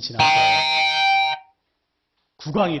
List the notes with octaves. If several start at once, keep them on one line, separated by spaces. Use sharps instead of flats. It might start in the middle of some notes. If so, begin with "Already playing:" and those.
G5 A#5